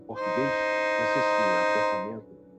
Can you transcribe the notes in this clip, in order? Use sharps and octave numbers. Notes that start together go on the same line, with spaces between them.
D#4 C5